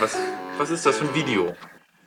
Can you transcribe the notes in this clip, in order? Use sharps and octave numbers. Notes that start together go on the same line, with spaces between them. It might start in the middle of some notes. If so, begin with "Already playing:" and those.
G#2 F#4
F#2
A2 A4
F#2
G#2